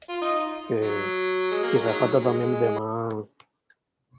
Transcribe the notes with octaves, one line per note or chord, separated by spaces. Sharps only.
F4
D#4
F#3
G#3
A#3
F#3
D#3 F#3
G#3